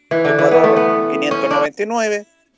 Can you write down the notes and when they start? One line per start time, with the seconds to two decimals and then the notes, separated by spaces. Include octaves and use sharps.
0.11 E3
0.25 D3
0.39 E3
0.51 B3
0.64 A3
0.76 B3
1.31 C#4
1.51 D4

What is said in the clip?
Ecuador, 599.